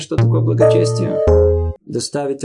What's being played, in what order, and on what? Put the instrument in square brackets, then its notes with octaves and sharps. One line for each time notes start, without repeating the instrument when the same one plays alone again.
[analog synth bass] A#2
[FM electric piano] A4 D5 D#5
[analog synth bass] E2 [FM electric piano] G#4 C5